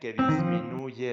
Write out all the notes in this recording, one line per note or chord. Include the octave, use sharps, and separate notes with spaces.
C4
D#3
F3